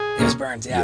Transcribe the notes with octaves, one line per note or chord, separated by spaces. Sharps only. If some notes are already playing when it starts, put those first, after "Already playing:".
Already playing: G#4
A#2 A#3 C#4